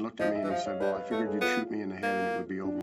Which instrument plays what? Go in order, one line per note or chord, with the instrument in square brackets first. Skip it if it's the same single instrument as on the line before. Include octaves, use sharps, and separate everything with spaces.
[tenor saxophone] F3 [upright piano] D#5
[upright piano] E5
[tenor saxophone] E3
[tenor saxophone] F3 [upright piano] F5
[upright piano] C#5
[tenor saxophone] G3 [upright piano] B4
[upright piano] B4
[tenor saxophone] A3 [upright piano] A4
[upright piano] G#4
[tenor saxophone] B3 [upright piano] F4
[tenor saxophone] A#3
[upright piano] D4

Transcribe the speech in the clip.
looked at me and he said, Well, I figured you'd shoot me in the head and it would be over